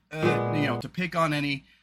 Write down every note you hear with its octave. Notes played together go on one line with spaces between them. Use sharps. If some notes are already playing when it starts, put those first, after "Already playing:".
A#2 G#3 B3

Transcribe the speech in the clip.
uh, you know to pick on any